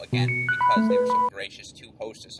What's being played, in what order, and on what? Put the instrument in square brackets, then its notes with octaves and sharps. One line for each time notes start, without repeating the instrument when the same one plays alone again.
[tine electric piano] B2
C#7
F#6
B5
A3
B4
B5